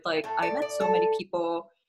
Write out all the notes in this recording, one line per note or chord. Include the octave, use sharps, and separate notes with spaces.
A2 A3 A4
D5
D5
A4